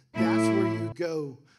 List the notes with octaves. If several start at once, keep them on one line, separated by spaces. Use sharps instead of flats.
A2 E4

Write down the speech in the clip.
That's where you go,